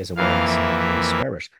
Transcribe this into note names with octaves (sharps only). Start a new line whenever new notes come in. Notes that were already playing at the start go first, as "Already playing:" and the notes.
F2 E3 A#3 F5
E5
E5